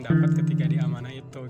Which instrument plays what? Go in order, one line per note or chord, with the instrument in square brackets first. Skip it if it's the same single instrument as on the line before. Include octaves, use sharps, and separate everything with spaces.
[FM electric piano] D3 E3